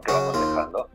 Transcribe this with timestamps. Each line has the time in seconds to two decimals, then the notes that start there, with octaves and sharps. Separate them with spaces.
0.08 C#3 F#3 C#4 F#4
0.34 D#2 F4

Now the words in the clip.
Que vamos dejando.